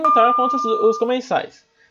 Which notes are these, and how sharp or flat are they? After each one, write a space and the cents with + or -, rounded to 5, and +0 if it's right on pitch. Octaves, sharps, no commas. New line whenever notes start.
D6 +35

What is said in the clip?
lutar contra os, comensais.